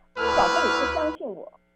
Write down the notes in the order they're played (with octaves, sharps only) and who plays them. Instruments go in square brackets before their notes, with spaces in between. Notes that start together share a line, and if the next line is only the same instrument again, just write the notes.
[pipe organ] D2 E4 [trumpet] B4 [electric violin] F6